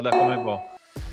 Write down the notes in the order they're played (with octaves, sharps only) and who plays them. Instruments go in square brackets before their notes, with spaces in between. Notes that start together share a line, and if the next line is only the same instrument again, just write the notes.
[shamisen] F#4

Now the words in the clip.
da Comebol.